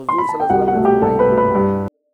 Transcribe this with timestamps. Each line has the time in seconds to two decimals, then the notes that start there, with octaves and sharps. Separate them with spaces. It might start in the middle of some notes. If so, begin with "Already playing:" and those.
0.09 C6
0.18 B5
0.29 A5
0.40 G5
0.49 C2 F#4 F#5
0.67 F#4 F#5
0.76 B2 A3
0.85 G4 G5
1.02 C2 A4 A5
1.19 B4 B5
1.28 B2 A3
1.37 B4 B5
1.55 G2